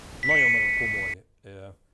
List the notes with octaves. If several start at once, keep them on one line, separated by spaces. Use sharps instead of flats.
B6
C#7
D#7